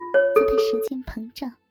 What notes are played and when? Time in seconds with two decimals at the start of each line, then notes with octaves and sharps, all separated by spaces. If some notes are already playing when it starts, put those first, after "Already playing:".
Already playing: F4
0.14 C#5
0.36 A4
0.58 A4